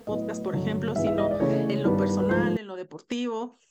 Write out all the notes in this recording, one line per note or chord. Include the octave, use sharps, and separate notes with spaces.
A2 F#3 B3 D#5
G2 D3 F#3
G#2 E3 G#3 B3 E5
E5
D#5
D5
C#3 E3 A3 C#5
G2 D#3 G3 B3
B4
G#2 F3 A3 C5